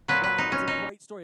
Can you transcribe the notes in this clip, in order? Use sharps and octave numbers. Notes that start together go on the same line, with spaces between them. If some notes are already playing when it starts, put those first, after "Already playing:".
A#2 F#3 B4
B4
D#4
C#4
D#4